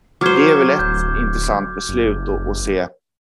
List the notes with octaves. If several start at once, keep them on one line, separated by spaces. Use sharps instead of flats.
F#3 C5 D6 F6 G#6
D1 G6
F#1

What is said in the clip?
det är väl ett intressant beslut att, att se